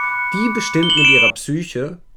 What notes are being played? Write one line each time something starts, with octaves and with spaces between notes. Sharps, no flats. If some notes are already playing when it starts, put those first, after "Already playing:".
Already playing: B5 D6 F#6 C#7
G7
F#7
E7
D7